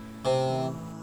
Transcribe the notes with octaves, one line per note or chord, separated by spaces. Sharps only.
C3